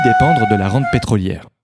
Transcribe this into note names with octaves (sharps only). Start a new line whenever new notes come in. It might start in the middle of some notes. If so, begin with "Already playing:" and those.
Already playing: F#5
F5